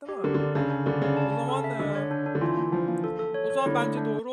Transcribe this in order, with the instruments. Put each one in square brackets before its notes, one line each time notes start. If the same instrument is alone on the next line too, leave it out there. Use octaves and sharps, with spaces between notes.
[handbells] G4
[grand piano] D3 [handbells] A#4
[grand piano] D3
[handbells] D5
[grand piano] C#3 [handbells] D4
[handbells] D4
[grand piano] D3 [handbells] D5
[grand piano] C#3 [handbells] D5
[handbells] A5
A5
A4
E5
[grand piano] D3 [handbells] A4
[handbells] C#5
D4
D4
[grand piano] D3
[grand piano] E3 [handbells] F4
[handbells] A#3
[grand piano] F3 [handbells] D4
[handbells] A#3
A4
A4
C#5
C#5
[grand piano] D3 [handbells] E4
[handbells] A3
D4